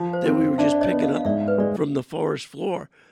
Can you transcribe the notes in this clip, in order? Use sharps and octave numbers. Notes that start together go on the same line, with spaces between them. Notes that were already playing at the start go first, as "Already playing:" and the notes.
Already playing: F3
C5
C4
D4 D5 E5
D5
C#5 D#5
B3
D#5 F5
F5
G#2 D5 E5
B4
G#3 D5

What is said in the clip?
that we were just picking up from the forest floor.